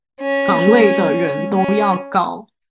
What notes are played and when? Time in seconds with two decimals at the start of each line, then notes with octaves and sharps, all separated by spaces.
0.21 C#4
1.53 C#4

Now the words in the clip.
岗位的人都要高。